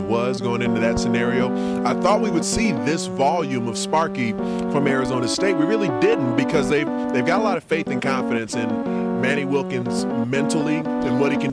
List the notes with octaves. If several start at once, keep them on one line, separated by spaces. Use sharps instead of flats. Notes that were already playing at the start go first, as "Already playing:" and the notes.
Already playing: G3
G3
F#3 A#3
G3 B3
F#3 A#3
G3
F#3 A#3
A#3 C#4
B3 D4
F#3
G3
F#3 A#3
B3 D4
C#4 E4
C#4 E4
D4 F#4
C#4 E4
B3 D4
G3 B3
E4
B3 D4
A#3 C#4
G3
G3 B3
G3 B3
A#3 C#4
B3 D4
A#3 C#4
F#3 A#3
F#3
F#3 A#3
G3 B3
A#3 C#4
A#3 C#4
B3 D4
B3 D4
A#3 C#4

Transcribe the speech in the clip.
was going into that scenario, I thought we would see this volume of Sparky from Arizona State. We really didn't because they've, they've got a lot of faith and confidence in Manny Wilkins mentally and what he can